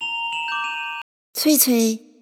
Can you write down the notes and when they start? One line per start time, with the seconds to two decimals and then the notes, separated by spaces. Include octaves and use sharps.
0.01 A#5 F7 G7
0.32 E7 F#7
0.48 D6 G6
0.64 D#7 F7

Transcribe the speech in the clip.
翠翠